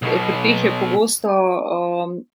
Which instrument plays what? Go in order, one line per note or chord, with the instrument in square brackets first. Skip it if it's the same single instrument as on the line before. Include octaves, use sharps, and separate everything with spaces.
[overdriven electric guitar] B1 B2